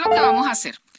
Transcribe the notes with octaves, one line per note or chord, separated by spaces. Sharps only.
A4
F5
A4
G5